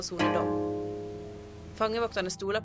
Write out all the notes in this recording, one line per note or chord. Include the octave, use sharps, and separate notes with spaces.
G#2 F3 D5 G#5 B5